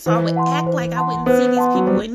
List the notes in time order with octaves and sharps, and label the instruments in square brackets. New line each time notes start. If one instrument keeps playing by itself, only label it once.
[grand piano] E3 [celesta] C5
[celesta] F#5 A5 C6
C5
F#5 A5 C6
[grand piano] B3 [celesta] C5
[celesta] F#5 A5 C6
[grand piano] F#3
[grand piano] G3 [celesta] C5